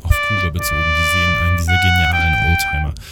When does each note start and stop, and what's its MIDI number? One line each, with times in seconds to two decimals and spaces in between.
0.11 0.46 74
0.59 1.59 74
1.68 2.12 78
2.13 2.83 79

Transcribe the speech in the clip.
Auf Kuba bezogen. Die sehen einen dieser genialen Oldtimer.